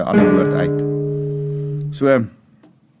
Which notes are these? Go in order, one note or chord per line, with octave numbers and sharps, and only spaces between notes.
D3 G#3